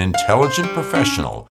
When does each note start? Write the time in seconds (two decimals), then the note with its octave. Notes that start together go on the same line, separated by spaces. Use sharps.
0.14 F5
0.42 C5
0.63 G3
0.95 C#4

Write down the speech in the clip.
intelligent professional